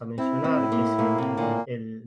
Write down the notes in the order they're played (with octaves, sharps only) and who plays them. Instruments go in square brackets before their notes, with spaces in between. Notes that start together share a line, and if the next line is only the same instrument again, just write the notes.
[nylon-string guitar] C4 [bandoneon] E4
[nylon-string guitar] C4
[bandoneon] A2
[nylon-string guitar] A#3
[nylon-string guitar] A3 [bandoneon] A#3
[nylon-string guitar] C3
[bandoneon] A#2 [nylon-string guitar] D3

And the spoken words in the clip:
a mencionar, que es el el